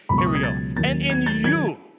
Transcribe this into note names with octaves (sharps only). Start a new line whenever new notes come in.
C#2 B2 F#3 B5
C#6
D#6
G#6
A6
D#2 D#3 F#3 A6
G#6
A6
D#3 F#3 G#6